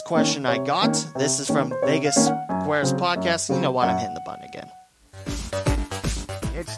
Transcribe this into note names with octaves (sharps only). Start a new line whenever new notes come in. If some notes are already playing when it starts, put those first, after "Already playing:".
Already playing: D#5
D#3 A#3 C#4
C3 C#5
D#3 A#3 C#4
C3
D#3 A#3 C#4
C5
C3 C#5
F5
D#3 A#3 C#4
F#5
F#2 G#5
C#3 F#3 C4
F#2
C#3 F#3 C4
F#2 F#5